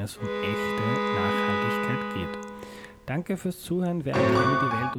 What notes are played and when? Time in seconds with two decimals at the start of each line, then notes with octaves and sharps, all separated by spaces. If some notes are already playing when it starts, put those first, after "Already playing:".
0.19 G#3 B4
4.14 A2 F#3 C4 C#6
4.35 C#6 D6 F#6
4.71 G#5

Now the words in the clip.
es um echte Nachhaltigkeit geht. Danke fürs Zuhören. Wer Erklär mir die Welt